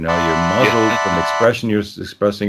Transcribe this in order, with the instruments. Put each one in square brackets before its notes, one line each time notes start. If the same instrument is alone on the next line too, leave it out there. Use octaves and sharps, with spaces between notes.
[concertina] D5 E5 F#5 A5 B5 C6